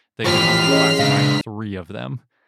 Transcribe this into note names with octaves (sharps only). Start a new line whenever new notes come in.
A#1 F2 E3 G4 C6 F6 B6
C#4 G#4 C#5 D#5
A#2 C#3 G#3 D4 F5 A#6